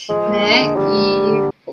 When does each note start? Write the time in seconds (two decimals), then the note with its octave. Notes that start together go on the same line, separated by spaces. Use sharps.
0.09 F3 G#3
0.26 A#3
0.43 D4
0.61 D3
0.76 F3 G3
0.94 A#3
1.11 D4
1.28 D3